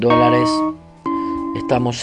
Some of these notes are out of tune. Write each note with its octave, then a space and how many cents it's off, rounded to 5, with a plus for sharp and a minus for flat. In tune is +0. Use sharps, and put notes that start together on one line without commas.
D#4 +0 C#6 +0
C#4 +25 E4 +0 C6 -20